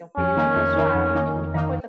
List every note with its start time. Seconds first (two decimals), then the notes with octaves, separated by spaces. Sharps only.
0.17 F2 C#4
0.36 D#3 A#3 D#4
0.56 F2
0.77 D#3 A#3 D#4
0.95 F2
1.15 D#3 A#3 D#4
1.35 F2
1.55 D#3 A#3 D#4